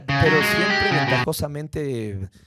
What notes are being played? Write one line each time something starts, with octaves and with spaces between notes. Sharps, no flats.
C#3
F#3
G#3
G4
C#3
B2